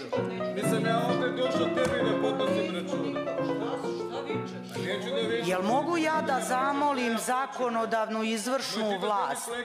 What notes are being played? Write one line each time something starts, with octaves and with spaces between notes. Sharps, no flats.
B4
B2 F#3 A#4
D#5
C3 D#3 F#3 E5
E5
D#5
C#3 F3 D5
E5
A2 F3 D#5
E5
D5
C#5
C#3 F3 C5
C5
C5
C5
A2 F#3 C#5
C#3 F3 C5
D5
E5
C#3 E3 C5
B4
A#4
B4
A#2 F3 A#4
A4
A#4
B2 F#3 A4
B2 F#3 A#4
C5
A2 F3
C#5
C3 E3 D5
A2 F#3 E5
E5
D5
A#2 D#5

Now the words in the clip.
da- da Nisam ja ovde došao tebi da Pa podnosim račune. Šta, šta vičeš? Ma neću da dijalog. Jel mogu ja da zamolim zakonodavnu izvršnu da vlast?